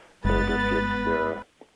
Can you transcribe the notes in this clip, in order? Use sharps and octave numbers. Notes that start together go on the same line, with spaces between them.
F#1 G2 G#3 B3 B4 A6